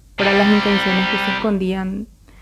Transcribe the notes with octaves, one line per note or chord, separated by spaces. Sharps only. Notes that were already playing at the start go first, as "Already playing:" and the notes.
C3 G3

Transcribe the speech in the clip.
para las intenciones que se escondían